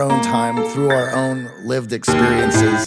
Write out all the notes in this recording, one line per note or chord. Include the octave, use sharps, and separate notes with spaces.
A#3
A4
A6
D#2
G4
A2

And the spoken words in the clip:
own time through our own lived experiences.